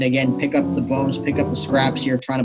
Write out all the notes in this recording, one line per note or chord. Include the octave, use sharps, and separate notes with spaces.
C#3 F#3 B3 D4
F#2 C#3 F3
A2 F3 A3 D4
G#2 D#3 G3
C3 D#3 F#3 B3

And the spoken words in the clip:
to again pick up the bones, pick up the scraps here, trying